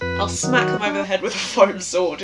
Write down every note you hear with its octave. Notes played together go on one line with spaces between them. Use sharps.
F2 B4
D#3 F#3
F#4
D4